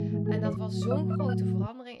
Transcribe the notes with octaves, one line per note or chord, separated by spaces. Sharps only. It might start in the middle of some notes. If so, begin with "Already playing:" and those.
Already playing: A2 E3 G#3
G#4
A4
C#5
A2 F#3
D5
E5
E5
D5
F#5